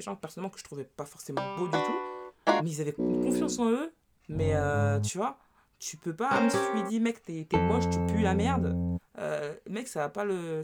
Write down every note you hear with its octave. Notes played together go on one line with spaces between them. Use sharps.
G3
D4 F#4 B4
G#3 A#3 D4 F4 F#4
B1
F#1
G#2
C4 C#4 A#4 C5
C4 G4 C#5
F2 A4